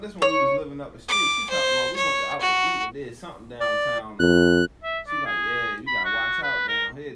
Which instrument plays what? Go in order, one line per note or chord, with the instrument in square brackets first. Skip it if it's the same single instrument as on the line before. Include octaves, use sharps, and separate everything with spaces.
[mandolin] C#5
[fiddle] D6
C5
C#5
F#4
[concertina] D5
[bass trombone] F2 [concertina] F#6
[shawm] E5
D5
G#4
B5
F#4
B4
A#4